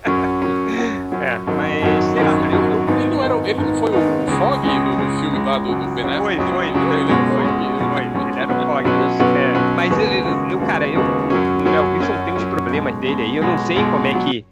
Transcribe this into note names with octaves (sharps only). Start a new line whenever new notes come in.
F#2 F#3 C#4
F#2 F#3 C#4
F#2 F#3 C#4
F#2 F#3 C#4
G#1 F#2 D#3 F#3
G#1 F#2 D#3 F#3
G#1 F#2 D#3 F#3
G#1 F#2 D#3 F#3
G#1 G#2 D#3 B3 D#4
G#1 G#2 D#3 B3 D#4
G#1 G#2 D#3 B3 D#4
G#1 G#2 D#3 B3 D#4
C#2 C#3 G#3
C#2 C#3 G#3
C#2 C#3 G#3
C#2 C#3 G#3
C#2 C#3 F#3
C#2 C#3 F#3
C#2 C#3 F#3
C#2 C#3 F#3
B1 B2 G#3 C#4
B1 B2 G#3 C#4
B1 B2 G#3 C#4
B1 B2 G#3 C#4
B1 B2 F#3 C#4 B4
B1 B2 F#3 C#4 B4
B1 B2 F#3 C#4 B4
B1 B2 F#3 C#4 B4
D#2 C#3 G#3 B3 F#4
D#2 C#3 G#3 B3 F#4
D#2 C#3 G#3 B3 F#4
D#2 C#3 G#3 B3 F#4
F#2 F#3 C#4
F#2 F#3 C#4
F#2 F#3 C#4
F#2 F#3 C#4
B1 B2 G#3
B1 B2 G#3
B1 B2 G#3
B1 B2 G#3
B2 F#3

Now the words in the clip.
é, mas sei ele lá, foi, cara, eu, eu, Ele não era. Ele não foi o Fog no, no filme lá do, do Ben Affleck foi, Demolidor? Foi, ele era o foi, Fog, né? Foi, ele era o Fog. é, mas eu, eu, cara, eu. O Mel Gibson tem uns problemas dele aí. Eu não sei como é que.